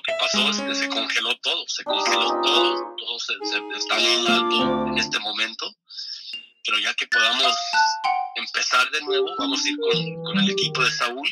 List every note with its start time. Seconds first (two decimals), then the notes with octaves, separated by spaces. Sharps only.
0.08 E5
0.34 G#3
0.58 C#4
1.86 D4 D#4 G4
2.06 A#3 F4 B4 E6
2.25 C#4 D#4
2.53 F4 G#4 B4 C#5
3.41 D#4 G#4
3.95 F4 D#5
4.28 A#3 D4 D6
4.59 D2 C4
6.33 F7
7.12 F#6 A6
7.43 F5 D#6
7.73 A5 F#6
8.04 F#5 G5 C6
9.07 G4
9.27 E6
9.39 C#4
9.53 D4
9.78 A#4
9.93 E3
10.15 E3
10.34 G3
10.48 G4
10.63 D#3
10.80 G#6